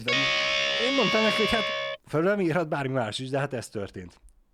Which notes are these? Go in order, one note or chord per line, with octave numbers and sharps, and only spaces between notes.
C#5 D#5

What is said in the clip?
érted? Én mondtam neki, hogy hát fölöm írhat bármi más is, de hát ez történt.